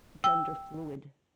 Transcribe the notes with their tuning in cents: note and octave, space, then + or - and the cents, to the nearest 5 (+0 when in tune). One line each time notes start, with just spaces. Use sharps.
G5 +0 E6 +0